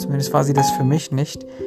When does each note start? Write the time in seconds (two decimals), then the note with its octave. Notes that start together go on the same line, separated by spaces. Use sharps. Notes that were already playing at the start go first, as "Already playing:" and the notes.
Already playing: F#3 B3 A4
0.58 G#5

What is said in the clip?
Zumindest war sie das für mich nicht.